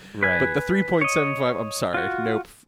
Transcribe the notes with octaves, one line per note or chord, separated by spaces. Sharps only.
B4 G#5
C#5 D#5
F4 F#4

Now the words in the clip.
Right. But the 3.75, I'm sorry. Nope.